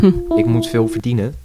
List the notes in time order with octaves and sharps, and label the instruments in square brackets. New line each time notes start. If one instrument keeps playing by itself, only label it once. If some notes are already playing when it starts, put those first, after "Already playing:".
Already playing: [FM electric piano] F4
E4